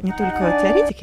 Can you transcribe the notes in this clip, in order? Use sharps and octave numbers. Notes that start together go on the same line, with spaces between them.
D#4 F#5
D4 D5 G#5